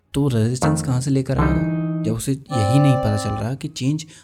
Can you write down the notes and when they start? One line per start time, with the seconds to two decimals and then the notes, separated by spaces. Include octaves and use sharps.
0.62 F2 D#3 A3
1.39 D3 E3 G3 D#4
2.50 C4 D5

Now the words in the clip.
तो रेजिस्टेंस कहाँ से लेकर आएगा? जब उसे यही नहीं पता चल रहा कि चेंज